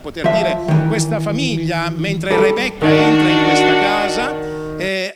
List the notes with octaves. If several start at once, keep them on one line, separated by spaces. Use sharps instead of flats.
F3 E5
D#3 E3
G3 A4
D#3 D4 F#4